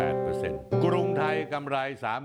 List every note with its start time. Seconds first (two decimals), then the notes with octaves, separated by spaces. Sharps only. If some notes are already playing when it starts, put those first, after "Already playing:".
Already playing: B2 G3 C4
0.71 B2 G3 C4